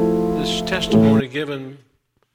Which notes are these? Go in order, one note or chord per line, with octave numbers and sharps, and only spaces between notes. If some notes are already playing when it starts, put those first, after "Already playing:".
Already playing: F3 A3 E4
A2 E3 A3